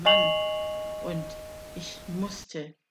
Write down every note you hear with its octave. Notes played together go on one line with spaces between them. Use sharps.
D#5 G#5 C#6 C7 F7 F#7